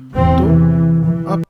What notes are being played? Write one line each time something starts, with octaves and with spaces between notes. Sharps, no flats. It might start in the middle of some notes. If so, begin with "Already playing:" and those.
E2 C3 C4
E3
E3